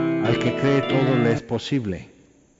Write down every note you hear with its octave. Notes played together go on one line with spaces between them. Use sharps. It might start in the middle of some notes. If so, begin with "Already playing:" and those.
Already playing: C3 E3 C5
B2 A3 D5
E5
D5
F5
D3 F3 A3 E5
E5 F5